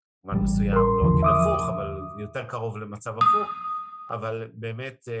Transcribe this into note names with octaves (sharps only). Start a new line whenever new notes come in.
A1 G3
A#4 C6
E2 D3 F3
E5 D6 D#6
D#6